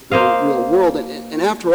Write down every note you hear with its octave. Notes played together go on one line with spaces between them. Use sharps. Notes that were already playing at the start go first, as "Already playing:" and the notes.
A#3 C5 D#5 F5